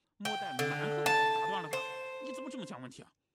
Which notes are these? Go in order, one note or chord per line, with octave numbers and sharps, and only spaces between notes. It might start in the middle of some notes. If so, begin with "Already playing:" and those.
G5
D3
A5
C5